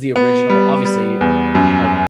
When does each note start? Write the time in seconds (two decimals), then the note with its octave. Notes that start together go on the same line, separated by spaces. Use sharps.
0.16 B3
0.50 G3
0.85 G3
1.21 E2
1.55 F#2